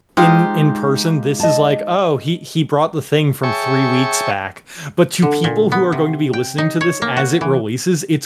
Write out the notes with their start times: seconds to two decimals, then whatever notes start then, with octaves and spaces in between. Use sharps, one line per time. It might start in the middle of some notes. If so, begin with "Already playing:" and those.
0.17 G#3 D#4 F4 G4 C5 F5
1.40 D#5 A5
3.43 G#4 C#5 E5 G5 A5 C#6
5.22 D3
5.44 A#2
5.72 B3
5.92 C3
6.33 G5
6.58 D#4
6.81 C#5
7.02 A#3
7.17 F#4
7.41 E3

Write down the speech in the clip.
in in person this is like oh he he brought the thing from 3 weeks back but to people who are going to be listening to this as it releases it's